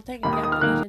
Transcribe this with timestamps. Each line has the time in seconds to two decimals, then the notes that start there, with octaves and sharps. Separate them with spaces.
0.23 D#2 D#3 A#3 B5
0.33 D#6
0.44 D#6
0.52 F6
0.61 D#3 A#3 F#6